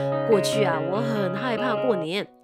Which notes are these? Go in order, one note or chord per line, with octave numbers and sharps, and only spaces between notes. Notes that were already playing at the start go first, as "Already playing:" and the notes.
Already playing: C#3 G#3
D#4
G#3
C#3
C#3
C#3
C#3
G#3
G#3
A#4